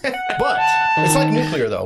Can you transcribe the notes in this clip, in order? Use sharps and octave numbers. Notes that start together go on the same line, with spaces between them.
F#5
A5
D#3